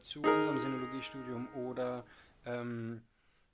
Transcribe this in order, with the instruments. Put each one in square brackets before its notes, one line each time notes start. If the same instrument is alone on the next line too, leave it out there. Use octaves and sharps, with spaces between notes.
[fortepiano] D#4 G#4 A#4